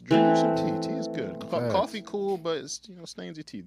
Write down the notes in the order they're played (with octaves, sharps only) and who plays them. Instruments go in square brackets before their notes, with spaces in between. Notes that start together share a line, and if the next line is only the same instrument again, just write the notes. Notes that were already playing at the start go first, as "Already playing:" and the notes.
[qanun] E3 A3 C4